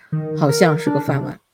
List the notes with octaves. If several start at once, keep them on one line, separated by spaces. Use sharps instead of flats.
D#3
A#4
D4
C3